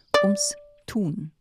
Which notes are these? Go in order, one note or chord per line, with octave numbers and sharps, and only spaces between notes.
D5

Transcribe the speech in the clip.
ums Tun.